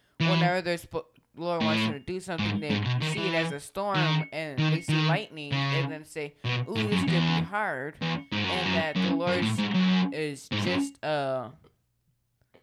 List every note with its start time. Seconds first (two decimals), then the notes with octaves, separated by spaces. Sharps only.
0.20 E3
1.61 A2
2.39 G#2
2.70 G#2
2.86 B2
3.01 D#3
3.18 E3
3.95 D#3
4.58 D#3
4.89 D#3
5.51 C#3
6.45 B2
6.77 A2
6.92 F#2
7.07 E2
8.02 E2
8.32 G#2
8.44 F#2
8.55 E2
8.66 F#2
8.96 F#2
9.27 F#2
9.42 A2
9.58 G#2
9.74 F#2
10.52 G#2
10.67 F#2